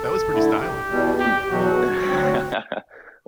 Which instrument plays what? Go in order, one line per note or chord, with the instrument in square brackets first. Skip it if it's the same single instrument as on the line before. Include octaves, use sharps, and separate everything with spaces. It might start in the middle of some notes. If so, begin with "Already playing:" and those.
Already playing: [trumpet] A4
[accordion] D3 A3 E4
[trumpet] G4
[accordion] E2 B2 G3
[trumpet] G4
[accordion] E2 B2 F#3 [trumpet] F#4
[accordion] D2 D3 F#3 C4